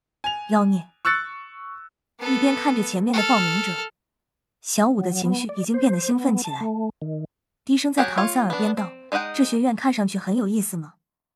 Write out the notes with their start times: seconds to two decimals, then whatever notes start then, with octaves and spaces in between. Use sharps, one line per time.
0.24 G#5 F7
1.05 C#6 E6 F#6 A6 C#7
2.19 B3 A4
3.13 A4 F6
4.98 F#3
5.24 B3
5.49 D5
5.74 C5
6.11 B3
6.44 A5
6.61 A3
7.02 D#3
7.98 F#3 G4 G#4 F#5
8.18 F4 C#5
8.50 B3 D4
8.77 C4
9.12 G#3 D#4 D#5 F#5 G5